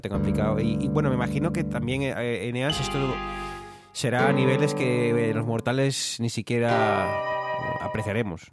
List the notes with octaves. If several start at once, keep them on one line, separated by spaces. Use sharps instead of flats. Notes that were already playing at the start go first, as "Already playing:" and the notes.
D2 G2
G1 F4 G4 G#4 F#7
D3 F#3 G3 B3
C3 D4 G4 D#5 G5 B5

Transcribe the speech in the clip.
tenga aplicado. Y, bueno, me imagino que también eh, en EAS esto será a niveles que eh, los mortales ni siquiera eh, apreciaremos.